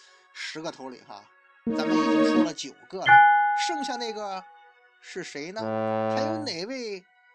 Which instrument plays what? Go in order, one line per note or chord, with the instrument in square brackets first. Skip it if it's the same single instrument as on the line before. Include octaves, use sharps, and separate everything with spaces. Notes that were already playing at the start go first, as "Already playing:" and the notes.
[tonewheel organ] A#3 [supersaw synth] D#4 C#5
[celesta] G#5 F#6 A6 C7 G7
[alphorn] A2